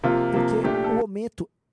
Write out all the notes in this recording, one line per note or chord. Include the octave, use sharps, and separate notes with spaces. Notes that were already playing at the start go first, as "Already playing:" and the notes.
C3 F3 A#3 F4
C3 F3 A#3
A#2 A3 D4 G4
G4
A4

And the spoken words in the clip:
porque o Ometo